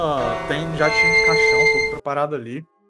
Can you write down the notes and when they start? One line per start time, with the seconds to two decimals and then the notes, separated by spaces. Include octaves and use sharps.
0.17 C3 E3 F#3
0.84 A3 C7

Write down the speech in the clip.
Tem, já tinha um caixão todo preparado ali,